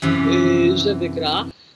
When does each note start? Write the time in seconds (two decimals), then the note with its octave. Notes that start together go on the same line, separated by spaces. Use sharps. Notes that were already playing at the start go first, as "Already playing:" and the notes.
0.02 F#2 C3 E3